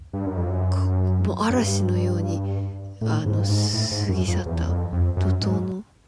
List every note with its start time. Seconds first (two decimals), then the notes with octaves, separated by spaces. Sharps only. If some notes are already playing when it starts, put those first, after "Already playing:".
0.13 G2
0.26 F#2
0.37 F2
0.49 F#2
1.50 F#2
1.57 G2
3.01 A2
3.26 G#2
3.40 G2
3.49 G#2
3.73 A2
3.91 G#2
4.09 F#2
4.28 F2
4.46 E2
4.69 F2
4.93 F2
5.17 F#2
5.41 G#2